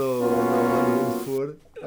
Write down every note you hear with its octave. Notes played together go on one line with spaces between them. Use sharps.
B1 A#3 B3 C#4 F4 F#4